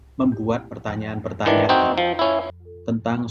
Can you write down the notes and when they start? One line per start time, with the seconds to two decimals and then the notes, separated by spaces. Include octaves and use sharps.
1.46 D#3 E3 D4
1.69 C4 D#4 F#4 G5
1.98 F3
2.19 C#4 E4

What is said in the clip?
membuat pertanyaan-pertanyaan tentang